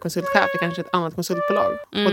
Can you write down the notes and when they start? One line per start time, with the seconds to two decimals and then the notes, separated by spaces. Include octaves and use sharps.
0.22 C#5
1.32 D5